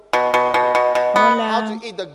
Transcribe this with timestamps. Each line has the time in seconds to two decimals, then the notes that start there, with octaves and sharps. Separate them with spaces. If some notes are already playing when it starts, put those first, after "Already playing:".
0.13 B2
0.34 B2
0.54 B2
0.75 B2
0.95 B2
1.16 B3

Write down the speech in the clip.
Hola.